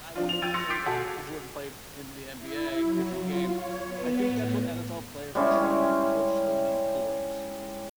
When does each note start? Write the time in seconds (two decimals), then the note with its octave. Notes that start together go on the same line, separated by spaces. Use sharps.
0.15 F3 C4 D4 F4
0.29 F7
0.42 F3 G5 E6 G#6 A6 D#7
0.54 C6 E6 F#6 A6 A#6 C#7
0.70 D6 G6 A6 B6 C7 D7
0.86 B2 F#4 G#4 A4
2.38 E4
2.81 F#3
3.16 F4
3.50 C#5
3.87 B3
4.28 A2
5.35 G3 G#3 C#4 E4